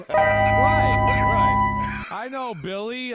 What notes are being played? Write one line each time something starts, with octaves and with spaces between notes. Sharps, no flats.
G#1 C#2 D#5 G5 B5